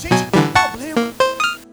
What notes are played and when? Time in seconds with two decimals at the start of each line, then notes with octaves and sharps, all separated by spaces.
0.11 B2 F#3 G#5
0.34 D3 E3 G3
0.55 F#5 A5 C#6
0.97 A#3
1.20 C5
1.40 D#6 F6